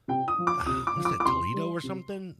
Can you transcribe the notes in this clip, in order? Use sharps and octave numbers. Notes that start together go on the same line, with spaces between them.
C3 G5
D#6
F3
D6
C3 D#6
D6
F3
D6
D6
C3 C6
G3
C3